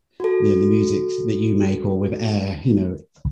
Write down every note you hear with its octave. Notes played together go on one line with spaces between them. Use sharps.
F#4 A4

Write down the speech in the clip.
you know, the music that you make or with air, you know,